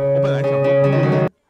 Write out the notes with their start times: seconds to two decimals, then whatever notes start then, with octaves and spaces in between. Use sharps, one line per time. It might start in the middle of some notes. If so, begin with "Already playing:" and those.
Already playing: C#3
0.44 C#3
0.64 C#3
0.84 C#3
0.92 D#3
1.03 F#3
1.12 D#3